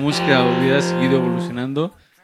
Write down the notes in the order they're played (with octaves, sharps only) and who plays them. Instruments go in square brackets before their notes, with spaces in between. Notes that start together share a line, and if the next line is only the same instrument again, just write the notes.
[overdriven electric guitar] F3 G4